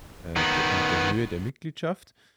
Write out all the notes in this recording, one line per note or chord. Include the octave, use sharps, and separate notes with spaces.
D#3 B3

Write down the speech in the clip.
äh, mit der Höhe der Mitgliedschaft.